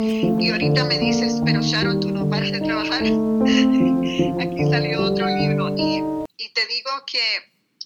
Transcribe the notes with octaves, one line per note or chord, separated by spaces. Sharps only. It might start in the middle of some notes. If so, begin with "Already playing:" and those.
Already playing: A3
F3
D3
A#3
D#3
G3
D3
D#4
A3
C4
F3
F3
D3
G3
D3
D#4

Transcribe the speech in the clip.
y ahorita me dices, pero Sharon, tú no paras de trabajar. Aquí salió otro libro. Y, y te digo que,